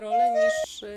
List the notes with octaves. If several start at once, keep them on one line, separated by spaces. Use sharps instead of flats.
F5
D#5